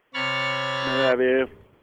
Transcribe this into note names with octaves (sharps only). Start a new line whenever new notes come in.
C3 C#5 B5 C#6 F6 A6